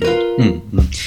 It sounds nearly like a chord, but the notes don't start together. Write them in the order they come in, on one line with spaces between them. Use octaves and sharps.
A#4 B4 F4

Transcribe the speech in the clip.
monde. Hum, hum.